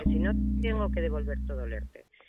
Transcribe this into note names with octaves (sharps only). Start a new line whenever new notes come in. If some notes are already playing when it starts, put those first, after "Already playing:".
B1 G#3 C4 D4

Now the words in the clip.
Ya. si no tengo que devolver todo el ERTE.